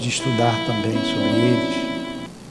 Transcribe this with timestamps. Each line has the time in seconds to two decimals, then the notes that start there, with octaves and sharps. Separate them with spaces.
0.18 E4
0.92 B3 C#4 E4
1.18 C4 D4
1.31 D4
1.42 B3 C#4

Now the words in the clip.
de estudar também sobre eles.